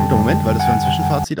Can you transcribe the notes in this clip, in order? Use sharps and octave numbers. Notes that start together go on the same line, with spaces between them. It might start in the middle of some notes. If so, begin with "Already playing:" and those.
Already playing: F2 D3 G3 G5 A5
F#5 G#5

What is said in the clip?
guter Moment, weil das war ein Zwischenfazit.